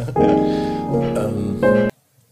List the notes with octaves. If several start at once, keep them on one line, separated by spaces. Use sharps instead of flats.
F2 D#3 G3 A#3 D#4 G#4
C#3 F3 A#3
A#2 G#3 C#4 C5